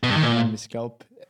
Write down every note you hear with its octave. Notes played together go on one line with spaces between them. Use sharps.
B2
G2
D#3
A#2